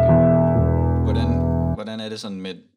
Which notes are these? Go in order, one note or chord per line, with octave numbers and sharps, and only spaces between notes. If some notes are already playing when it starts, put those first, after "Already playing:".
Already playing: E1 E5
E2
E1